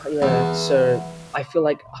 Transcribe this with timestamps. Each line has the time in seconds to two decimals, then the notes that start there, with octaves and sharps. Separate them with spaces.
0.22 E2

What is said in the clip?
yeah so i feel like